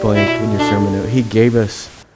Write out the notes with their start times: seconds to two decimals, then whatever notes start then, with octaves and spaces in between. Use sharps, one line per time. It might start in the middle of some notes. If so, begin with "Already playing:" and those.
Already playing: G3
0.15 B2 E4
0.59 D3 D4